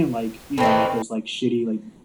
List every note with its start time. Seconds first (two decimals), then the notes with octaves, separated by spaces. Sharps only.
0.58 A2
0.60 C4
0.63 D#3
0.65 E3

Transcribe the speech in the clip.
in like you know those like shitty like